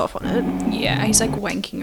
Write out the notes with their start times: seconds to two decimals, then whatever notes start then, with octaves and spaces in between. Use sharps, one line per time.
0.24 G#1 F#3 C4 C#4
0.83 C3 D#3 C#4
1.05 A1 A2 G#3
1.22 C#2 D3 G#3 C4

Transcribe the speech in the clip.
off on it? yeah, he's like wanking